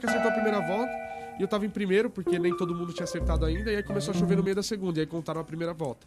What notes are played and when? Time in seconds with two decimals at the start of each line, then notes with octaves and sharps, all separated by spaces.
0.07 A#3 E5 F#5 G5 F#6
2.27 F4
2.51 D6
2.98 C5
3.20 B1
3.55 A6
3.90 D5
4.15 F3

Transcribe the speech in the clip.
que acertou a primeira volta. E eu tava em primeiro, porque nem todo mundo tinha acertado ainda, e aí começou Uhum. a chover no meio da segunda, e aí contaram a primeira volta.